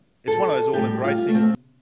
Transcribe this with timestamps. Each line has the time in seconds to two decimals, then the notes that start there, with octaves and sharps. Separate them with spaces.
0.28 A4
0.73 A2 G3 G4
1.04 F4
1.28 A3
1.35 C4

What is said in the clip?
It's one of those all embracing